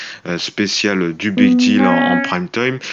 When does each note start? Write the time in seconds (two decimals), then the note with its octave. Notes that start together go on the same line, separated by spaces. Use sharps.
1.37 B3
1.79 C#4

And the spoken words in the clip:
euh, spéciale du Big Deal en, prime time.